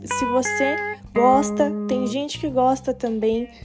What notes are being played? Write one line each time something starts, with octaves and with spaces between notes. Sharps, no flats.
B4
G#4
G#3